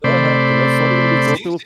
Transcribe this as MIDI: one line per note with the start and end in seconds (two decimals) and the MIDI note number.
0.04 1.35 48
0.04 1.35 57
0.04 1.35 72
0.04 1.35 74
0.04 1.35 83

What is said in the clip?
Aham. Tá ligado? Só legalizou Sim, pelo sim.